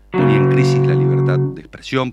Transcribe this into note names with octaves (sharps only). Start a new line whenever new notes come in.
C#3 F#3